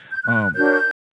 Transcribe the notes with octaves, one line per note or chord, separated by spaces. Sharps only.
G6
F#6
D4 F#4 A#4 C#5 G6